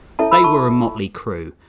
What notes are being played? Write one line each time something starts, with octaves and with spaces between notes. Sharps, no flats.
E4 A4 C#5 E5 A5
B5 E6
A5 C#6